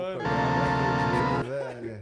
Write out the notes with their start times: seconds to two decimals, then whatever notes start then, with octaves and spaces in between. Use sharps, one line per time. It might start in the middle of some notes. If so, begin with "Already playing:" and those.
0.20 G#4
0.25 D2 C3 F3 A3 A#3 A4
1.13 B3 B4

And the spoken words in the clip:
o Não programa. acredito, velho.